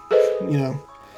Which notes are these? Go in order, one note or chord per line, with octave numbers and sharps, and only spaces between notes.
G#4 A4 B4 C5 D#5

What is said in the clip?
you know,